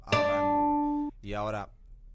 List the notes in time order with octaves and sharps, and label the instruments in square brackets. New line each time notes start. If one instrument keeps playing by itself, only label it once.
[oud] D4